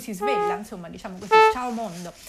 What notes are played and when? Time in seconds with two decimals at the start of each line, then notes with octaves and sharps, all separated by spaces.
0.22 G#4
1.32 A4